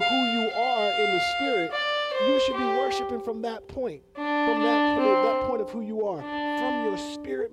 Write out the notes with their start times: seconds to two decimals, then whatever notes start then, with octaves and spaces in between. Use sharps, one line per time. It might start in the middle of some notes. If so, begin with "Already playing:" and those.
Already playing: F5
0.50 F5
1.72 D5
2.14 C5
2.54 G4
4.18 D4
4.58 D4
4.99 C4
6.21 D4